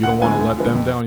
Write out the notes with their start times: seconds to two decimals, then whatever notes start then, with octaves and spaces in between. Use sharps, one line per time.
0.03 D2 F#5
0.21 D3 F3 G#3 B3 G#5
0.39 D2
0.57 D3 F3 G#3 B3
0.75 F2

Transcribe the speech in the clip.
you don't want to let them down.